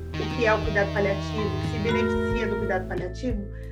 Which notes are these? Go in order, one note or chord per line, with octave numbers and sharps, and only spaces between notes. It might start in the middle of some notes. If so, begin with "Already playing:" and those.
D#3
G#2
A3 F#4 A#4 B5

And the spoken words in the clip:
o que é o cuidado paliativo, que se beneficia do cuidado paliativo,